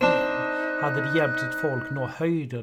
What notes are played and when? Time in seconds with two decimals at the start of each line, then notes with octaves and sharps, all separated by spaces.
0.01 C4 D4 D#4 F#6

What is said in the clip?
en, hade det hjälpt sitt folk nå höjder